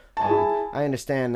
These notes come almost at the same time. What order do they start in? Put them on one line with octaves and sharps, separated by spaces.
A5 G#5 G#4 E4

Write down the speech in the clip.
Um, I understand